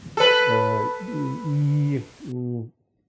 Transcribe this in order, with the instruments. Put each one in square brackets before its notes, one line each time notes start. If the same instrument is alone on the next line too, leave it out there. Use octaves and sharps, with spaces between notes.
[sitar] A4 B4